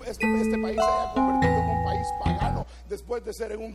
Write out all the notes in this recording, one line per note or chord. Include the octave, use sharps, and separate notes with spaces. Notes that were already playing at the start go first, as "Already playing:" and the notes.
A3 A4 B6 D#7
E5 F#5 C6
C4 G5 G#5
E2 A2 E3 B4 A#6
E2 D#3 F3
F1 F#2